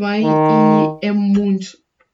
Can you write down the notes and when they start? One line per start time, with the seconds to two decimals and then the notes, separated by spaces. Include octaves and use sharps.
0.22 D#3